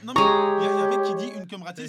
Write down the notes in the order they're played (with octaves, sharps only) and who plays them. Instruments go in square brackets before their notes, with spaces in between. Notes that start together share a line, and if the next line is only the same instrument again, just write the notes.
[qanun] G#3 A#5 [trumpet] G4 [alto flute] C#5 [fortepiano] C#6